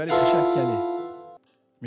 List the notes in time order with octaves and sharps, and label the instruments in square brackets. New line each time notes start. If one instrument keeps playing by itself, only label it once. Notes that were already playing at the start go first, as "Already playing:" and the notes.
[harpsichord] E4 F4 A4 B4 F5 F#5